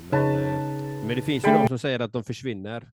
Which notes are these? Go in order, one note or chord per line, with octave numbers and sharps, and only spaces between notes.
C#3 D#4 B4 C#5 A5
G3 A3 G#4 G5 B5